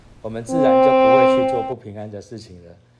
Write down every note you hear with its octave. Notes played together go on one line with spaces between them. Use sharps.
C4